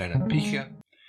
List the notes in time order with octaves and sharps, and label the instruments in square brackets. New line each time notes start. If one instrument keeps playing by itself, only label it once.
[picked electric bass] C3
F#3
A3
D#3
G#3